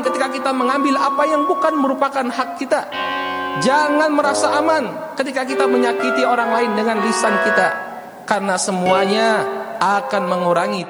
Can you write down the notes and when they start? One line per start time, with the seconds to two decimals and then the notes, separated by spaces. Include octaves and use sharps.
0.05 F4 C5 D6
0.59 C#6
2.32 F5
2.93 C#4 F#4 C5
4.23 G#2
5.47 D4 G4
5.99 E5 F5
6.40 G#4 B4 G#5
6.93 A#3 F#4
7.26 B4 C#5 E5
8.86 G4 C#5 F#5
9.92 C5